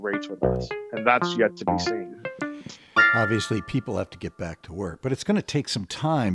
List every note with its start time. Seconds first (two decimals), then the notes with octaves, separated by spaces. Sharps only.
0.13 D4
0.43 B1
0.71 G#4
0.97 C#5
1.22 F3
1.68 F2
1.86 F4
2.25 C5
2.42 D4
2.96 D6 F6 A6 A#6 C7